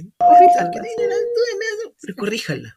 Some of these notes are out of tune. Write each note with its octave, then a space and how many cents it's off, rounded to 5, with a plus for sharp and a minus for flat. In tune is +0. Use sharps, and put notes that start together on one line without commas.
F5 +15
A#4 +40